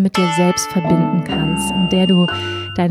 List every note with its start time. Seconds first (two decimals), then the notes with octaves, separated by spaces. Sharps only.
0.15 D4 A4
0.84 D#3 B3 D#4 E5 A5
1.29 C#2 C#3 G3 F7
2.28 G2 F4 E6 F#6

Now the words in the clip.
mit dir selbst verbinden kannst, in der du dein